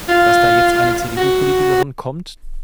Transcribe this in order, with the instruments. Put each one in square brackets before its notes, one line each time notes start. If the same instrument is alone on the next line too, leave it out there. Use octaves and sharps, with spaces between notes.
[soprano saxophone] F4
F#4